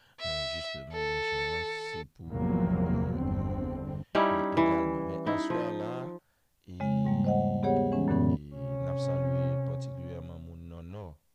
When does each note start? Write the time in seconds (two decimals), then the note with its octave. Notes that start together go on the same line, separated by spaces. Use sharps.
0.20 E5
0.93 A4
2.28 G#1 E2 C3 F3 F#3 A#3
3.15 G1 E2 D3 C4
4.15 G3 C#4 D#4 E4
4.57 E3
5.26 D#4 E4
5.50 F3
6.80 C#3 G#3
7.05 G#2 G3 A#3
7.24 C5 D#5 F#5
7.63 B3 G4 G#4 C#5 F#5
7.92 E3 G#3 C#4
8.08 F#2 A#2 D3 E3 B3 C#4
8.54 C3 C#4